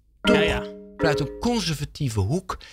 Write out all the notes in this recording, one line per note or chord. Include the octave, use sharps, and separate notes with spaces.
G3 D4 G#4 D#5
D4 G#4 C5